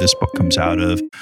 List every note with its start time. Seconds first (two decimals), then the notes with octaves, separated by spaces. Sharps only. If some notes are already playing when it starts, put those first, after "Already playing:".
Already playing: C5
0.34 C#4
0.66 D#4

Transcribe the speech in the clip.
this book comes out of,